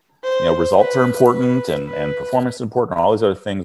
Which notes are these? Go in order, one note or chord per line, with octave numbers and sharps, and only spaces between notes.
C5
B4
B4
B4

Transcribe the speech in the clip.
you know results are important and and performance is important and all these other things